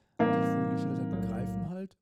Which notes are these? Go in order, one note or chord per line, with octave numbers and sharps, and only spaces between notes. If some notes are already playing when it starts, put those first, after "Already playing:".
A2 E3 G3 A#3 C4 D#4
B1 A2 F#3